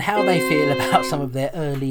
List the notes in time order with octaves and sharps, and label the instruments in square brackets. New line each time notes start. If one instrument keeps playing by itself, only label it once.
[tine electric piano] C4 F#4 [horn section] C5